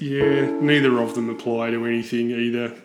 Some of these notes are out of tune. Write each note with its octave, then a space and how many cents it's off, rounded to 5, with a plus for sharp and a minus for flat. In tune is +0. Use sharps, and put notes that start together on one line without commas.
C#4 +40 E4 +0 A4 +20